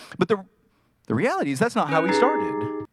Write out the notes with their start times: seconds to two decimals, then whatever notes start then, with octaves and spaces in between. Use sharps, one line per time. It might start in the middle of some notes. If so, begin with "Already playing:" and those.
1.89 C#4 B4
2.09 D#4 G4 G#4 A#5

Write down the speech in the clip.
But the, the reality is that's not how he started.